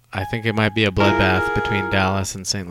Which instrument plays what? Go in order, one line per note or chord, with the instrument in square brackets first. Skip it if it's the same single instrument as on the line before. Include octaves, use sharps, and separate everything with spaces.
[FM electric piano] G#5
[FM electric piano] E4 F4 [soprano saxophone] G#4 [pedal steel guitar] A#4